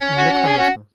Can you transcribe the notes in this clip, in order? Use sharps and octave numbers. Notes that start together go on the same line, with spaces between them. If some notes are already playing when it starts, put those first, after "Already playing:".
Already playing: C#4
F#4
F#4
G#4
F#4